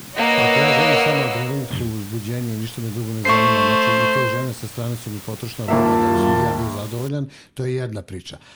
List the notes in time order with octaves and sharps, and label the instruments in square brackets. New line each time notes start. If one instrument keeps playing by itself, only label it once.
[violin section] A#3 B4 C#5 D#5 F#5 E6
[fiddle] A3 [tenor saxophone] C5 [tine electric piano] C#6 C7
[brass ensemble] F#1 A#4 A5 [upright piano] D#2 A#3 E5 [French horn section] F4